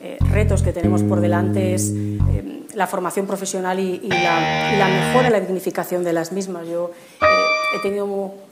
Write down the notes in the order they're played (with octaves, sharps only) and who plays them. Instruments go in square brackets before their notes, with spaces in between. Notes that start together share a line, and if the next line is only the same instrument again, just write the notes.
[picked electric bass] F1
G#2
F#1
[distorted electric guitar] D#2 G5
[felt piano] D#5 D#6 A#6 [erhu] D6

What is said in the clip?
retos que tenemos por delante es Em, la formación profesional y, la, mejora y la dignificación de las mismas. Yo eh, he tenido